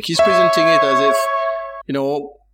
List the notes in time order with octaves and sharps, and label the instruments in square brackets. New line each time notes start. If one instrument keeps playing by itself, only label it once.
[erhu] C#5 [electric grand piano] E5